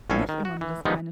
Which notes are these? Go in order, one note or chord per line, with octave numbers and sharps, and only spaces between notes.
A#1 A2 C#4 A4 F5 G#5
D#3
F#4
E3
D#3 F3 G3 G#3 B3 D#4